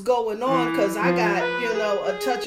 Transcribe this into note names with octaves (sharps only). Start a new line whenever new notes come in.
E3
F3
B4
G#4
G#4